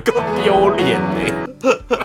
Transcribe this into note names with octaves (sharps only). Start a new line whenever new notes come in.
B4
E2 A3 A4
G#3 G#4
F#3 B3 F#4
E2 E4
E2 E4
F#3 B3 F#4
E2
E3
C#3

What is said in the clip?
够丢脸呢！